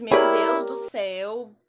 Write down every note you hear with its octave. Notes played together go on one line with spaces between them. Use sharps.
E4 G4 G#4 A#4 C#5 D5 B5